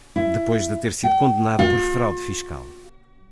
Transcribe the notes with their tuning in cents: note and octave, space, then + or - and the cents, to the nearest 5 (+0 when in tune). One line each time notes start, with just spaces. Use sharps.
E4 +20
G5 -40
F4 +40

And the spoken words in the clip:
depois de ter sido condenado por fraude fiscal.